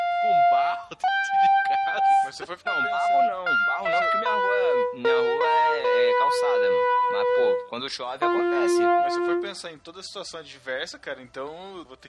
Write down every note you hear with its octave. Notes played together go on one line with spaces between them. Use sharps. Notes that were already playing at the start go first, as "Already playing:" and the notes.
Already playing: F5
F#5
G5
F5
F5
E5
F5
E5
B4
A#4
B4
A#4
B4
F4